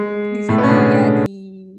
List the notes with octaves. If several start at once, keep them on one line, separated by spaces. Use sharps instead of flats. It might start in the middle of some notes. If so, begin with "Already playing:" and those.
Already playing: G#3
A2 A3
B2 B3
C#4
D3 D4
G#3 G#4